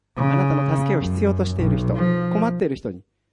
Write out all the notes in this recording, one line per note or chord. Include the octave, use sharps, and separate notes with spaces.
C#3
F#2
B1
F3